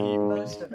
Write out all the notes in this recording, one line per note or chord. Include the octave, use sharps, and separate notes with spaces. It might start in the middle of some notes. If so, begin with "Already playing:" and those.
Already playing: G#2